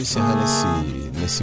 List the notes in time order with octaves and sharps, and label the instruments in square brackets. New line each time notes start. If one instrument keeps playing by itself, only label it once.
[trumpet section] A3 G#4 [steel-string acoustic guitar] A#3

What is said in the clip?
encerrar nesse, nesse